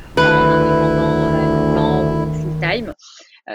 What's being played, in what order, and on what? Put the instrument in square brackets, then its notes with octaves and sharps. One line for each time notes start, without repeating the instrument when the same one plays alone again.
[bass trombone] D2 [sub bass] D#3 [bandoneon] E4 [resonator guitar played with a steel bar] B4